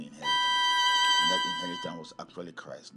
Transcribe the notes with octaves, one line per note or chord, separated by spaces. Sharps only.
B5 G6